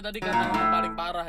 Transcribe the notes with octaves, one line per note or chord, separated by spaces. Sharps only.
F#3
A#2
G#2
A2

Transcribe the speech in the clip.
tadi karena ngomong paling parah